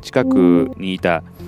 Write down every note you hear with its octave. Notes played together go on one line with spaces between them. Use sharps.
C4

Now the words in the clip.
近くにいた